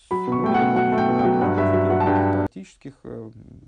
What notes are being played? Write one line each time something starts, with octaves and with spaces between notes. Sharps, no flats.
F#3 B5
B2 C#6
A3 G5
B2 F#5
F#3 F#5
A3
G5
B2
G5
F#3
G2 F#5
G2 E5
F#3 E5
F#3 F#5
A5
G2 G5